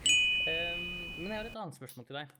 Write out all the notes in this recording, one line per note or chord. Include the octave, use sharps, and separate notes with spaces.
D#7 F#7